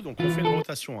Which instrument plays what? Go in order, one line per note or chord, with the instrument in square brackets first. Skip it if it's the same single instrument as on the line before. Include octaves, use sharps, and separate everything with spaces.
[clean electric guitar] E3 F4
A4